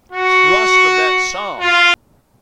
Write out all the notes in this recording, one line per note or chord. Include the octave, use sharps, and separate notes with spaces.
F#4
F4